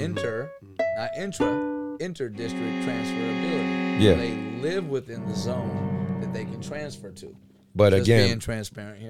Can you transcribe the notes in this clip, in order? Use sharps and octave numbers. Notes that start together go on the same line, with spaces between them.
C#5
E5
D4 B4
F#3 C4 G#4
G1 C2 F#3